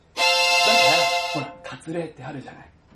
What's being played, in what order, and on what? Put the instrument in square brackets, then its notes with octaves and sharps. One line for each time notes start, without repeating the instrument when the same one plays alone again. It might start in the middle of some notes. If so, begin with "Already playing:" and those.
[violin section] C5 F5 A5 E6